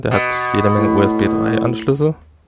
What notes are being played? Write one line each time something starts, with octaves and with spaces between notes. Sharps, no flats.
B2
A2